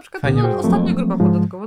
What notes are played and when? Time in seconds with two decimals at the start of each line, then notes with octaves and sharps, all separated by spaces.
0.23 C2 A#2 D3
0.43 F#4 G#4 C5 G5
0.64 F3 F#3 A3 A#3 C4
1.20 G#2 F3 G#3